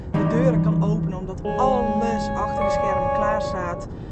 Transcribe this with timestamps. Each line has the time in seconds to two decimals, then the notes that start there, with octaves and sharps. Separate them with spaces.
0.14 D#3 E3 G3 D4 D#4
1.45 G#3 C#5 G#5
2.57 D5 C#6